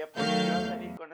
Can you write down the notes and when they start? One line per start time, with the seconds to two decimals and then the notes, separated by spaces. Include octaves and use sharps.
0.17 D#3 F#3 A3 F5 G6
0.60 E2